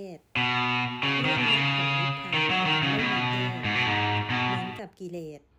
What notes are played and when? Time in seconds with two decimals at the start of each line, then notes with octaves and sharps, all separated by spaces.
0.37 B2
1.03 C#3
1.25 D#3
1.38 B2
1.46 C#3
2.34 D#3
2.50 F#3
2.66 D#3
2.83 C#3
2.99 B2
3.64 G#2
3.75 B2
3.86 G#2
4.30 B2